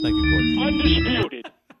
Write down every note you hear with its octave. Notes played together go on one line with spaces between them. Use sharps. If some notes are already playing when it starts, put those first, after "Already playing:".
Already playing: D#4
D2
D3
A#3
G3
D2
E3 E4
A2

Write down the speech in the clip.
Thank you, Gordon. Undisputed.